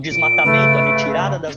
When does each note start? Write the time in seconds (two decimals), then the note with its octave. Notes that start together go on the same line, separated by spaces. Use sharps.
0.11 A#2 D7
0.45 C#3 A3 B4